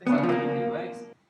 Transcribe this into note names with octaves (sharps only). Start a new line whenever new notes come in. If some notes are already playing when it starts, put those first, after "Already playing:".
B3
D4
C#3
F3
A#3